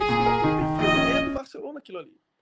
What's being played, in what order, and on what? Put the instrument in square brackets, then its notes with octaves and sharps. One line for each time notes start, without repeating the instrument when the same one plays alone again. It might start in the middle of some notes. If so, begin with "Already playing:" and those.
Already playing: [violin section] G#4
[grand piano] A#2
A#4
D#3
D#3
[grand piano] A#1 [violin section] D#5
[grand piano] C#4